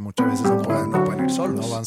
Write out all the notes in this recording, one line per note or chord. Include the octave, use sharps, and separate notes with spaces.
B3 C4 B4
G3 G4
D3 E4
D3 F#3 F#4
C4
G3